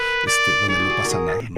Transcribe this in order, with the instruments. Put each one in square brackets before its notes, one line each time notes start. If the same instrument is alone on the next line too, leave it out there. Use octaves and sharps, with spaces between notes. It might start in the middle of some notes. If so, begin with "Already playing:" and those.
Already playing: [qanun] A#4 [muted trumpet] B4
[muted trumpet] D5
[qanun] G#4 [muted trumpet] D5
[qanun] F#4
G#4
A#4
G#4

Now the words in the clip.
este, donde no pasa nada,